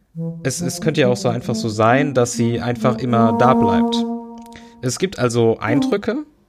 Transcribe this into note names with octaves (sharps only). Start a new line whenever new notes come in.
E3
F3
A3
G3
F3
A3
C4
A#3
A3
A3
A#3
D4
C4